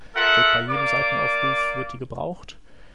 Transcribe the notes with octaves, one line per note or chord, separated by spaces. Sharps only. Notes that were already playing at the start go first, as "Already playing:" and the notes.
F4 A4 A#4 E5 F#5
A#3 D5 D6